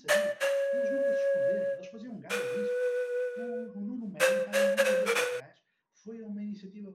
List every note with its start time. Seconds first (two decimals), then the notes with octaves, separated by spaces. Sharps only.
0.09 D5
0.41 C#5
2.31 B4
4.21 C5
4.53 C#5
4.77 C#5
4.85 C5
5.06 A#4
5.15 B4